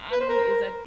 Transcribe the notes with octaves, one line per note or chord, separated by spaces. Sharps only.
B4
C5
A#4